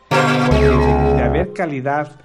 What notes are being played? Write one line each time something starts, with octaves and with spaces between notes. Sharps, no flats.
A#2 D3 B3 C5
C#2 G#3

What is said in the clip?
porque de, haber calidad